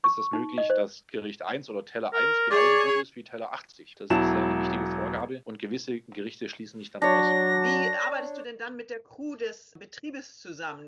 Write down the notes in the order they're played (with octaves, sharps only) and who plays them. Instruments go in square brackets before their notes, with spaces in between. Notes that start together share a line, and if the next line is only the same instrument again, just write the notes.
[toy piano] C#6
D#4
D#5
C5
[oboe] A#4
[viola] G#4 C#5 [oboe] D5
[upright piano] E1 F#3 E4 A5 E7
[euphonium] F#3 [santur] D4 C#5 [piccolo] A#6